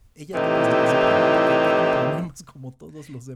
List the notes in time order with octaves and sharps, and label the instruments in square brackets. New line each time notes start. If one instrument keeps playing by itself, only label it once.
[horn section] A2 C3 E3 D#4 E4 G4